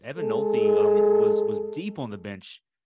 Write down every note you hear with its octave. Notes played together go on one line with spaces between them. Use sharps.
G#3 G#4 A4